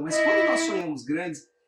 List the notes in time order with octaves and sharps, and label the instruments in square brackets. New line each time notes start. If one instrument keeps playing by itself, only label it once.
[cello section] E4 [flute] D#5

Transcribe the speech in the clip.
Mas quando nós sonhamos grandes,